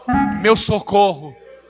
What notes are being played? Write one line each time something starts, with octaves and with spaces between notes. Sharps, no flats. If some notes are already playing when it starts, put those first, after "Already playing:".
B3
G#3 C#4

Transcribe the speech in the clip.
meu socorro,